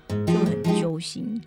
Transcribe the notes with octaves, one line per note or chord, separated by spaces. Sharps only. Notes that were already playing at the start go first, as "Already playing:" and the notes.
G#2
F3 G#3 D#4 G4
G#2
F3 G#3 D#4 G4